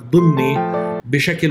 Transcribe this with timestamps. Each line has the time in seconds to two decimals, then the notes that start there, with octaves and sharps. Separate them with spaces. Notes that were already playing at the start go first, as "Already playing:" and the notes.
0.18 A3 C6
0.37 A3 A5
0.55 F3 G5
0.73 A3 D5